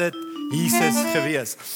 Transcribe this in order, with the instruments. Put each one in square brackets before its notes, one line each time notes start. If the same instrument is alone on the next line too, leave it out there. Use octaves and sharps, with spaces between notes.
[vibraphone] E4
D4
A#3
A#3
[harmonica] F4
G4
D4
E4